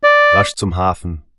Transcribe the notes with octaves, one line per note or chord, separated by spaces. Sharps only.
D5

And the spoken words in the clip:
Rasch zum Hafen,